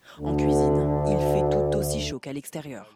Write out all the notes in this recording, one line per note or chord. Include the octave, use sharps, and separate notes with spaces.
D2 D3